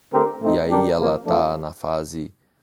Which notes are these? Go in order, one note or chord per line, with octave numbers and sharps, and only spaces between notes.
D3 A3 C4 G4 A#4
A2 A3 C4 D#4
D3 G3 D4 G4 A#4
C3 F3 A#3
F3 A3 D4 F4